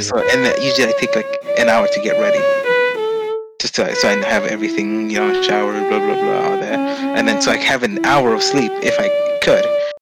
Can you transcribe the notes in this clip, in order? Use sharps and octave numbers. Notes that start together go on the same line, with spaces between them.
B4
C#5
D5
D5
C#5
B4
A4
B4
C#5
E4
F#4
G4
C#4
C#4
E4
G4
D5
D5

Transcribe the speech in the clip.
So and usually I take like an hour to get ready. Just to, so I have everything, you know, shower, blah blah blah, all that, and then so I have an hour of sleep if I could.